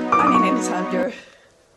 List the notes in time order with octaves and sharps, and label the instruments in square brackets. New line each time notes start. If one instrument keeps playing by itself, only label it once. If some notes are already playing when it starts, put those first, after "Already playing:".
Already playing: [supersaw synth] F#3 B3 D#4
[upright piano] D6
D#6
D6
C#6